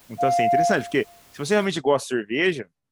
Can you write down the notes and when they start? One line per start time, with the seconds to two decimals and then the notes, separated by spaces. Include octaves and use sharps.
0.18 F5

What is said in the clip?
Então, assim, é interessante, porque se você realmente gosta de cerveja,